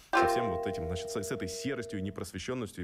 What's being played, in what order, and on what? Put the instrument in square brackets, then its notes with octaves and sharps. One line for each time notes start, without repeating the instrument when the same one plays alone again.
[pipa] C4 F4 G4 [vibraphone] A#4 E5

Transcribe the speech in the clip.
со всем вот этим, значит, с этой серостью и непросвещенностью.